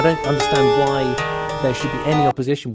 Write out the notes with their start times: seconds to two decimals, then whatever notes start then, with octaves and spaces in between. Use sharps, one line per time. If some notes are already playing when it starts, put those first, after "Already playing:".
Already playing: D#3 A4
0.24 D4
0.40 G#4
0.55 D4
0.87 D4
1.18 D#3
1.49 D4
1.80 D#3
2.12 B3